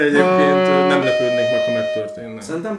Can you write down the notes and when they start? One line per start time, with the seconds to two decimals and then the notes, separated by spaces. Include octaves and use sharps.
0.16 F#3
1.04 D#5